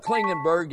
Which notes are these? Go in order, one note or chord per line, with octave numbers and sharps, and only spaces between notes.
A5
B6
C#6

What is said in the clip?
Klingenberg